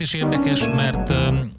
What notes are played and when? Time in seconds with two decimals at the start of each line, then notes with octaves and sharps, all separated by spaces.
0.21 D#3 G3 B3
0.34 C#4 D4
0.60 A#2 A3 A#3 G#6 D#7 E7
0.93 G1 B2 F#3
1.09 D#2 E3 F5
1.26 C2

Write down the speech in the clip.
is érdekes, mert um,